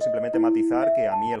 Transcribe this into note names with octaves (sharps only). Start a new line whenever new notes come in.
D#5
E4
E5
A5